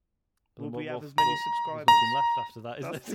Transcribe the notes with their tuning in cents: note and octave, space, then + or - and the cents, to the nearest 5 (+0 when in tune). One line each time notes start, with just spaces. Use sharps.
A#5 +20
A#5 +10